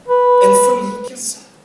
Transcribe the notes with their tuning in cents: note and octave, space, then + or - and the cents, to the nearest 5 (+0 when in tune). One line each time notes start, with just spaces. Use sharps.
B4 -5